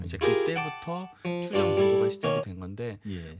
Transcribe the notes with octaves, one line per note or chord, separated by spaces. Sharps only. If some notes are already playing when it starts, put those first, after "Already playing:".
E4 F4 G4 G#4 A#4
F#5 G5 A5 D6
F3
G2 G3 D4 F4
G3 E4 A4
D#3 A#3 C#4